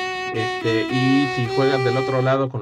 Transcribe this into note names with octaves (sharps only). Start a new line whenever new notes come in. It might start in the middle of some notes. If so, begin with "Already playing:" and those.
Already playing: F#4
F#4
E4
F#4
G4